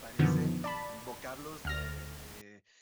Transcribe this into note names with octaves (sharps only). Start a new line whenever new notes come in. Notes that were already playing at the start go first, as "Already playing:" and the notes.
F#2 B2 D3 D#3 F3 B3
D5 A5 B5
D2 F6 A#6